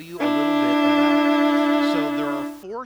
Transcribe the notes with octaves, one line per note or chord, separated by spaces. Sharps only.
D4 E4